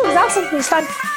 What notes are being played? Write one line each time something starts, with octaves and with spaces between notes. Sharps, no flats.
G4 C#5 D5 F5 C#6 D6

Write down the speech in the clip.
It was awesome. It was fun.